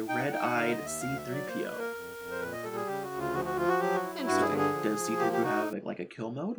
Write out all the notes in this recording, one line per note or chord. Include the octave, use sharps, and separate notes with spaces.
D#4 G5
F#5
D#4 G5
F#5
D3 F5
D#5
D#2
E5
D2 F5
E5
F#3
D5
A#3 C5
B4
A#3
A#4
F2
F2
C5
A#2 B4
D#5
G3 A4
G#4
C#3 G4
F#4
D2
F4
F3 F#4
F#4
F3 F4
F#4
F#3 G4
F#4
E4
G2 F#4
G#4
D3
G#4
F3
F3
A#3 G4
G4
D#4 F#4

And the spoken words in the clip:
red eyed C3PO. Interesting. So, does C3PO have like a kill mode?